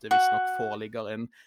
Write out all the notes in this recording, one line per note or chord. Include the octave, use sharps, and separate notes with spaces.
F#4